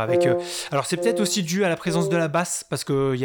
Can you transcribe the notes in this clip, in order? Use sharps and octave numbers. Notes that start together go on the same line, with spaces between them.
F3
F3
G3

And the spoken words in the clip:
Avec alors c'est peut-être aussi dû à la présence de la basse parce que il y